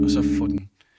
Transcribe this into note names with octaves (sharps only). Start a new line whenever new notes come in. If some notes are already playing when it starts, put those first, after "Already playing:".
Already playing: D2 C#3 G#3